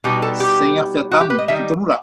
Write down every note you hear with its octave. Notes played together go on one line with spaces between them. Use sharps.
B2 G3 B3 D#4 G4
A4
G4
F#4
G4
B4
D#5
D#3 G3 D#4 E5